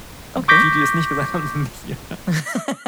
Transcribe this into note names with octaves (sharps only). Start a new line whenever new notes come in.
C#6 D6 G6 A#6 B6